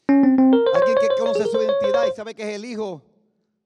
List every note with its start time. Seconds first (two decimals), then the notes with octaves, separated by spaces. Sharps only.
0.09 C#4
0.23 C4
0.38 C4
0.53 A#4
0.67 C5
0.75 C#5
0.82 C5
0.97 C#5
1.10 C5
1.26 C#5
1.35 G#4
1.45 A#4
1.55 C5
1.69 C#5
1.84 C5
1.94 C#5
2.03 C5